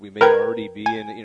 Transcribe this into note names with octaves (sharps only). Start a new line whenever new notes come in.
A#4 B4 G5 G#6
G#5